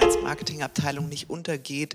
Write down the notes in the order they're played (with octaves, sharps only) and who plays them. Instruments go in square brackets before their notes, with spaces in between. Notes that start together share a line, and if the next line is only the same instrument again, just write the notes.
[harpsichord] F4 G#4 A4 C6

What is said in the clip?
als Marketingabteilung nicht untergeht